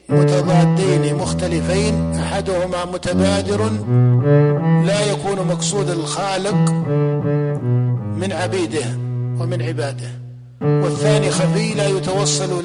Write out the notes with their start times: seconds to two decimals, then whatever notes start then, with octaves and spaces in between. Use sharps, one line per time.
0.09 D3
0.47 E3
0.85 D3
1.23 E2
3.11 F#2
3.48 G#2
3.86 B2
4.23 D3
4.61 E3
4.98 D3
5.36 E3
5.73 D3
6.49 E3
6.86 D3
7.24 D3
7.61 B2
7.99 G#2
8.36 A2
8.74 B2
10.61 D3
10.99 D3
11.37 E3
11.74 D3
12.12 D3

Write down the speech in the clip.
متضادين مختلفين أحدهما متبادر لا يكون مقصود الخالق من عبيده ومن عباده والثاني خفي لا يتوصل